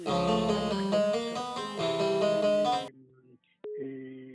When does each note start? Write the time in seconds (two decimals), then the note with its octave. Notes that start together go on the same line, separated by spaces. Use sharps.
0.06 C#2 C#3 F3
0.28 A3
0.49 G#3
0.71 G3
0.92 G#3
1.13 A#3
1.36 B3
1.56 C4
1.78 E2 C3 E3
2.00 G3
2.21 G#3
2.42 G#3
2.65 B3
2.72 C4